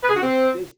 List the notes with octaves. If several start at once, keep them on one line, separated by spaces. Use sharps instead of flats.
B4
G#4
F#4
C4